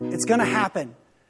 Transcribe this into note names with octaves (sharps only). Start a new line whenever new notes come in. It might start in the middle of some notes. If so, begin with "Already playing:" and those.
Already playing: B2 B3 D#4
B2 B3 D4 G4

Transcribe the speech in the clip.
It's going to happen.